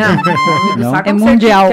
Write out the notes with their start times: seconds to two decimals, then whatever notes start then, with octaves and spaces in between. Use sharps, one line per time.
0.17 A5
0.23 E6
0.29 A5
0.35 C6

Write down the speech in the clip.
Não, o homem do Não? saco É ser mundial.